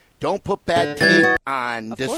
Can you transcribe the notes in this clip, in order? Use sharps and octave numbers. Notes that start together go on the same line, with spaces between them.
D3
E3 G3 G#6 A6
F#4 D#5